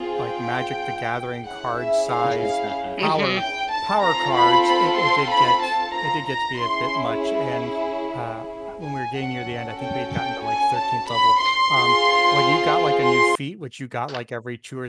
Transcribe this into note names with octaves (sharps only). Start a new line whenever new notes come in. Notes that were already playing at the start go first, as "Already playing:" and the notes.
Already playing: C4 F4 G#4
G5
C#4 E4 G#4 F#5
E5
F5
F5
G5
A5
C4 F4 A4 A#5
B5
B5
C6
B5
A5
A#5
A#5
C#4 E4 G#4 C6
G#5
C#4 F#4 A4 F#5
G5
G5
G#5
A5
B5
C6
C4 F4 G#4
C6